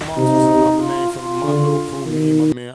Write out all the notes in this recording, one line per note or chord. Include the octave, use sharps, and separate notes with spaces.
C3 D#4
F4
F4
D3
D#3